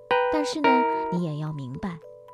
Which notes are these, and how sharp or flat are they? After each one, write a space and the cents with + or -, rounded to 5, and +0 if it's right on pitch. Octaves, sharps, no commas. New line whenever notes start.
B4 +0 G5 +0 A#5 +0
E4 -45 A#4 +0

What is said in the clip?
但是呢，你也要明白，